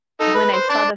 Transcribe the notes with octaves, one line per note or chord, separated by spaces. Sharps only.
D#4 A4
B4
C5
D5 A5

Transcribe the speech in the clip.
when i saw the